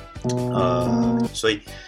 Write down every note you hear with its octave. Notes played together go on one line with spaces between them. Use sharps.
B2
B2
A#3